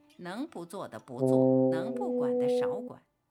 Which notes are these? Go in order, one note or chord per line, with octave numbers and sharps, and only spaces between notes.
C3
B3